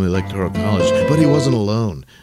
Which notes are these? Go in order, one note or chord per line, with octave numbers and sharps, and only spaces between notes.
G2
A3
C5
B4
E4